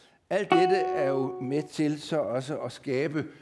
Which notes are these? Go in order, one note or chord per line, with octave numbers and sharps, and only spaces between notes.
F#4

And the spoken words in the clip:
Alt dette er jo med til så også at skabe